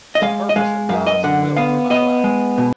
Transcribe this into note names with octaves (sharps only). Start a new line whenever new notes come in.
D#5
G#3 F5
D#5
G#3 F5
F#2 F5
D#5
D3 F#5
B3 F5
B3 D#5
G#3
B2